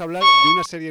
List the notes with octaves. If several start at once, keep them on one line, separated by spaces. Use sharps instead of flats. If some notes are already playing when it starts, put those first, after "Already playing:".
C#6